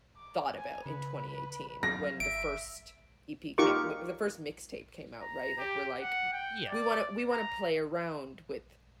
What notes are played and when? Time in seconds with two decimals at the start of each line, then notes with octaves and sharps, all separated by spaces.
0.17 D6
0.55 G#5
0.86 C#3 B4
1.83 F#3 F5 A#6
2.20 G1 E5 D7
3.58 D#4 F4 G4 A#4 C#6 D6
5.21 A#5
5.58 G4
6.00 F#5
6.32 G5
6.69 D5
7.31 A#5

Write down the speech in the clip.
thought about in 2018 when the first EP came, the first mixtape came out, right? Like we're like, yeah, we want to we want to play around with